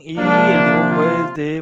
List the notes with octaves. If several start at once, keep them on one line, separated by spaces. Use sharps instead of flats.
C3 F3 A#3 D4
F4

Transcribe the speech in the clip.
y el dibujo es de